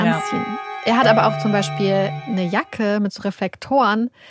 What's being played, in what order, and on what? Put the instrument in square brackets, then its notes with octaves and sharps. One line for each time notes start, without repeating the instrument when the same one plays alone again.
[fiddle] F#4 G5 [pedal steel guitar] G#4
[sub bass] D3 [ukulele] E5